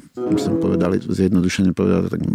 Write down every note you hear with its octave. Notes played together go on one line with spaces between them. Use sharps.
B2
G#2
C#3
E3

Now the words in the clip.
by som povedal, zjednodušene povedal, tak